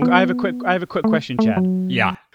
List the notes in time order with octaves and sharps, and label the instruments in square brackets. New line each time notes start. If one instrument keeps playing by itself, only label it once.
[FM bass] B3
A3
A3
F#3